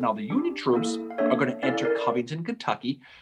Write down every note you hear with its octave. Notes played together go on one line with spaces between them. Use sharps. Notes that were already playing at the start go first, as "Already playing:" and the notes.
Already playing: A3 C#4 F4 A4
D4 G4
A#3 E4 A4
F5
A#3 D4 A4 C#5 E5
C#4 E4 A4 D5 F5
A#4 D5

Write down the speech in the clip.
Now, the Union troops are going to enter Covington, Kentucky,